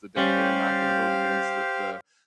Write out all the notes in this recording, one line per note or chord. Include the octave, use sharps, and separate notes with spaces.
G3 C#4 G4 C5 F5